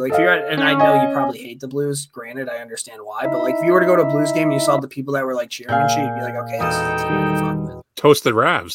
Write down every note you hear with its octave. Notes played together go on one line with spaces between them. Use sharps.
A4 D#5 F5
C#4
D#5 G#5
D#4 E4 E5
A#2 G#4 F5 G#5 G6
E1 D#4 A4 G5 D#6 E7
D#3 G3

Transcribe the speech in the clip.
Like if you're at, and I know you probably hate the Blues. Granted, I understand why, but like if you were to go to a Blues game and you saw the people that were like cheering and shit, you'd be like, okay, this is a team I can fuck with, Toasted Ravs.